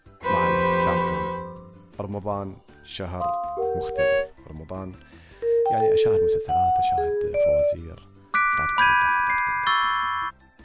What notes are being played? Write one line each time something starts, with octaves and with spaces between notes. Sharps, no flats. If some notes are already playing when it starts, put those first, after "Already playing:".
F2 G4 B4 C5 B5 C#6
F5 C6 D#6
G4 A#4 F#5
C#5
A#4
G5
A4
F#5
G#4
D5
D6 F#6 B6 D7
B5 G6 G#6 D#7
C7
C#6 E6 A6 G7